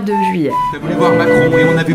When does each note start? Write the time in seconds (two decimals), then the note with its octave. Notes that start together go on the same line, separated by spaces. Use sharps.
0.11 A5
0.51 B5
0.97 B4
1.25 B4
1.51 B4